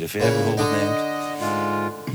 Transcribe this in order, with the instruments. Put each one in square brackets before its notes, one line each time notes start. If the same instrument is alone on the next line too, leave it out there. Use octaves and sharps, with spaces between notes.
[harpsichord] A#2 C#3 E3
[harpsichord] D3 D4 [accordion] D#5
[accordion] G#2 G#3 F4